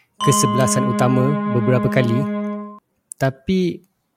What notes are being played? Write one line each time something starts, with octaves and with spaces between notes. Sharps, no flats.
G#3 C6 F#7